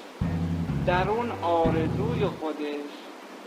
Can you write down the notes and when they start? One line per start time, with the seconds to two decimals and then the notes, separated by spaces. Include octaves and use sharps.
0.21 F2 E3 A#3
0.67 G#1 C#2 F3
1.11 G2
1.64 E2 A#2 C#3 F#3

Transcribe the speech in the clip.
در اون آرزوی خودش